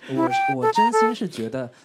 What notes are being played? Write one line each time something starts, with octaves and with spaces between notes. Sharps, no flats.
E4
G5
A4
A#5
A4